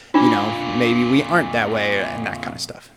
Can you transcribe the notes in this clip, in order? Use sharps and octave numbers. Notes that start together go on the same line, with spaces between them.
F2 A#2 D4 F4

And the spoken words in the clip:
you know maybe we aren't that way and that kind of stuff.